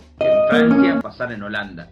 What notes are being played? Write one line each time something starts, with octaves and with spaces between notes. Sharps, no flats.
D#5
A#3
C#4